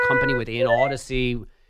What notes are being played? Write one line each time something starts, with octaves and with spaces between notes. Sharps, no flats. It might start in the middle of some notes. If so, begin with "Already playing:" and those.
Already playing: B4
C5
D5
E5
F5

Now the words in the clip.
company within Audacy.